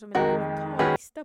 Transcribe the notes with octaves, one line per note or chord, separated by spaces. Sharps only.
F2 D#3 G#3 F#4 A#4
D#3 G#3 C#4 F#4 G#4 B4